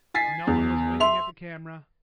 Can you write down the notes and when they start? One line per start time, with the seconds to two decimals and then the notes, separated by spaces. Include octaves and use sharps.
0.14 G#5 A6 B6 C7
0.47 E2
1.00 E5 C6 F7